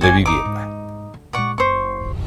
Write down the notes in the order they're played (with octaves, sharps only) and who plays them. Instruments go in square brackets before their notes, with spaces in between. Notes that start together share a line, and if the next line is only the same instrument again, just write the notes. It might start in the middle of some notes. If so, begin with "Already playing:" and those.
[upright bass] F#1 [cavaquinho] F#4 D5 G#5
[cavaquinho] D#4 D6
[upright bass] G#2
D3
[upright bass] A#2 G#3 [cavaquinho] D5 F#5 C#6
[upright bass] F#1 [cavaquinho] C5 C#6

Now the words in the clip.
de Vivienda.